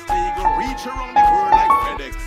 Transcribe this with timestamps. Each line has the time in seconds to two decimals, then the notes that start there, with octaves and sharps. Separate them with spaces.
0.09 G#5
0.45 A5
1.16 G#5
1.52 A5
1.70 C#6